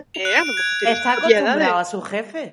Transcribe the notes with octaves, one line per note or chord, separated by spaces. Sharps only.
F7
F#6
D7
D7
G#6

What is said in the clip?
Eh, a lo mejor Está acostumbrado a su jefe.